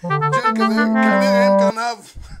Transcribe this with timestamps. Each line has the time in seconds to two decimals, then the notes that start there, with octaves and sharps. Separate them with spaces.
0.04 F3
0.10 D3 G4
0.21 D3 A4
0.32 C5
0.44 A3 A4
0.61 G4
0.77 D4
0.94 C4
1.11 G3